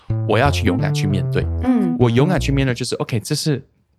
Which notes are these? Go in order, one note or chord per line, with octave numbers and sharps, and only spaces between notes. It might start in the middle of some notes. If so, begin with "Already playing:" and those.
A2
F2
C4
D3
C3
E2
B3
A#2
D3
A#1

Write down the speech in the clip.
我要去勇敢去面对。嗯，我勇敢去面对，就是 OK，这是